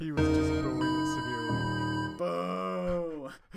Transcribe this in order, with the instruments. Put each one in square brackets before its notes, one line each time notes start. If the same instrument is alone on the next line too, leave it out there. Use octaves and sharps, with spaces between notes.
[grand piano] F#1 [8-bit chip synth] E2 A#4 [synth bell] D#4
[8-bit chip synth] B5 G6
[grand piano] D#1